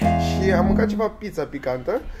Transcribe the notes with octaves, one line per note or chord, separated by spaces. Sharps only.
E2 G#3 F5